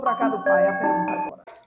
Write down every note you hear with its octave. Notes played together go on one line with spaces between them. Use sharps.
C#6
C#4
D5
G5
D#4
A5